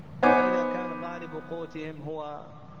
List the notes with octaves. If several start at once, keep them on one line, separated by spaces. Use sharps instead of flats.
B3 D#4 C5 C#5 G#5 D6